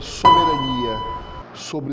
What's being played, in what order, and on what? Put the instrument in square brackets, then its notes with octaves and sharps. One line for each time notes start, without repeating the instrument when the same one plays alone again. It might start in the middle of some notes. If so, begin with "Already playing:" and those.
[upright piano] B5